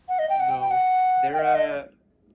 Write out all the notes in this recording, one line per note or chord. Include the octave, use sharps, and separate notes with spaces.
F#5
D#5
G5
F#5
G5
G5
F#5
G5
D#5
F#5
D#5